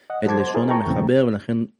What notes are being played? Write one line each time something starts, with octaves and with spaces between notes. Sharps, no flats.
D#5 F#5
F#3 A4 C5 A5 D6 G#6
C5
E4 G#4 A#4
G5 A5 A#5 C#6
E2 A#2 C#3 E3 A3 C4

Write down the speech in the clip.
את לשון המחבר ולכן